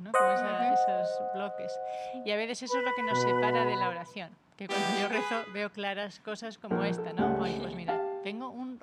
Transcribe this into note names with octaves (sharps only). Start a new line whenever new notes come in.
C5 D#5 F#5
B4 B5
B2
G3 G#3 B3 E4 G4
G#4 B4
A#1 F3 A#4
A4
C#2 G3 A3 A4 F#5
G4 F5 A5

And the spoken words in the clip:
¿no? Como esa- Ujú. esos bloques. Y a veces eso es lo que nos separa de la oración, que cuando yo rezo veo claras cosas como esta, ¿no? Ay, pues mira, tengo un